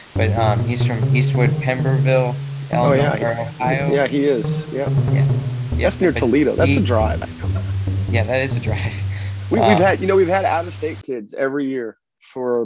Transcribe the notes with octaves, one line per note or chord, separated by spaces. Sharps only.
G2
A#2
B2
B2
C#3
C#3
D#3
D#3
C#3
E3
D#3
C#3
D#3
E3
D#3
E3
D#3
C#3
B2
C#3
B2
E2
G2
E2
G2
G2
G2
B2
G#2
G2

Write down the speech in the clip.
but um, he's from Eastwood, Pemberville, Illinois, oh, yeah. Ohio. Yeah, he is. Yep. Yeah. That's near Toledo. That's he, a drive. Yeah, that is a drive. We, have um, had, you know, we've had out of state kids every year for